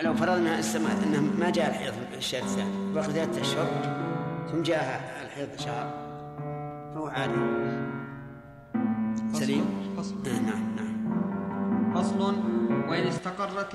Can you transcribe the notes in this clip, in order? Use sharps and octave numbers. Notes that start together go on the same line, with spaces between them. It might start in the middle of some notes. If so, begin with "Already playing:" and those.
A2
G2
G2
A#2
C#3
D3
E3
D3
D3
C#3
A#2
C#3
A2
G2
A2
F2
G2
G2
G2
A2
G2
A#2
C#3
E3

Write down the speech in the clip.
لو فرضنا انه ما جاء الحيض الشهر الثاني بقي ثلاثة أشهر ثم جاء الحيض شهر فهو عادة. فصل- سليم؟ فصل. آه نعم نعم. فصل. وإن استقرت